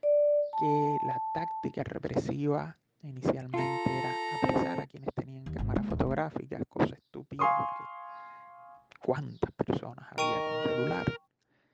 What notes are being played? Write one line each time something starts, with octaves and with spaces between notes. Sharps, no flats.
D5
A5
F4 A4 A#5
C4
D#2
G#1 F2
G#3 A#3
D1
A3 D4
F5 G#5 C6 C#6 D#6
D#3 A#4 G5 C#6 D#7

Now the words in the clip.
que la táctica represiva inicialmente era apresar a quienes tenían cámara fotográfica, cosa estúpida porque cuántas personas había con celular.